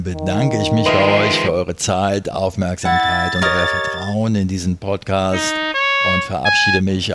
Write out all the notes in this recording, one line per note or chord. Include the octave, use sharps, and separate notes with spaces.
D#3
F3 G#3 B4 D#5 E5
E4 F#5 A6
G4 A#4 C#5 D#5
D#4
C#5
G#5